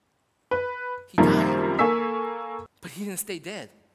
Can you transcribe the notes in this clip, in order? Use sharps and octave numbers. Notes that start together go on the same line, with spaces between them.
B4
F#2 C3 D#3 F3 G3 A#3
A#3 A4 G#5 C#6 E6 B6